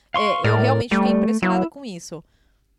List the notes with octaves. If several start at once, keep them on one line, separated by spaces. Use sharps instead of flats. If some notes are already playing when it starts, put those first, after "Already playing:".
F5 C6 C#6
A2 A#4 D5
G3 A3
F#3 E4